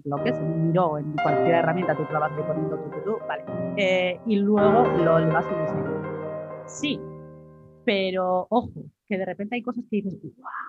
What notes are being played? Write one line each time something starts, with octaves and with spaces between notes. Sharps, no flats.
D#2 D#3 G3 D#5
F5
C2 C3 G3 D#5
F5
C5
C5
F2 D#3 G3 D#5
G4
A#4
C5
D#5
G1 F2 C3 G3 D#5
D#2 D#3 G3 G4
G4
A#4
C5
D#5
D#5
C5
D#5
G1 G2 D#3
A#4
C5
D#5
C5
D#2 D#3 G3